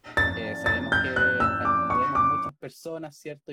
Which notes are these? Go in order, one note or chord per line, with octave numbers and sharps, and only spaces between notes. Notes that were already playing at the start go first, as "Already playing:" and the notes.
A6
A6
G6
F#6
E6
D6
C#6
D6